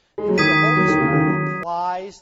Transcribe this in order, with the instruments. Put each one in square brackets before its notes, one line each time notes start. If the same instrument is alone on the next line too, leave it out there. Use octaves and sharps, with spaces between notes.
[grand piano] G#3
F#3
[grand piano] D#3 [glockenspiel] D#6 G#6 B6 D#7
[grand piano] F#3
D#3
C#3
D#3
F#3